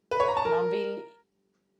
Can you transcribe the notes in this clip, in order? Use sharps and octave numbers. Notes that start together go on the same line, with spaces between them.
B4
C#5
A#5
A5
A#4